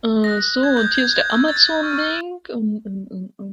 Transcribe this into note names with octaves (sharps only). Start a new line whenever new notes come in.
D#6 F#6 A#6
A#6
G#6
D#6 F#6 G6
G#6
G#6
C#6 E6 G6
A6
G#6
C#6 F6